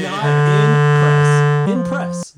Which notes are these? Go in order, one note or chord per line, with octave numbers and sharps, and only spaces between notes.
D3
G3
F3